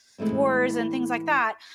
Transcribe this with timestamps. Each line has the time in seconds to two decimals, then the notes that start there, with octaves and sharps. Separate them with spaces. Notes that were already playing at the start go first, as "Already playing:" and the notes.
0.18 A2 E3 G#3 A3 C4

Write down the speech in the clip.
wars and things like that.